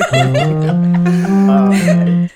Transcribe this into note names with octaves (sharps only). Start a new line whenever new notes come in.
C3
D#3
F3
G3
F3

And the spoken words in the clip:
Oh man.